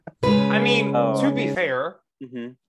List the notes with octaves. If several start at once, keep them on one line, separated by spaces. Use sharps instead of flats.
C#3 G#3 C#4 B4